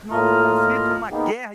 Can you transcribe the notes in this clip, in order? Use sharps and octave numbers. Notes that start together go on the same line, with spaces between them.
A2 A#3 F4 D#5 A#5 F6
A#3 B3 D#4 G4 G#4